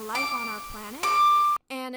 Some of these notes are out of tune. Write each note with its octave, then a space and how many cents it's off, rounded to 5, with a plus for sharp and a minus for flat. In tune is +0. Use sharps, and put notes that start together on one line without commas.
D6 +0
D6 +15